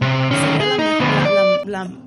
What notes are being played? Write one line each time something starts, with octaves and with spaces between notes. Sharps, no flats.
C3
D#3 C#4
G#4
D#4
D2 B3
D5